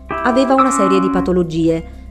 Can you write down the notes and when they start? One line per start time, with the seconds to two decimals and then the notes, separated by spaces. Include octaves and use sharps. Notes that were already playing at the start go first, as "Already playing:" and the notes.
0.11 E4 G4
0.58 C#4 F#4 C6 D6 E6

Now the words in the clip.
Aveva una serie di patologie.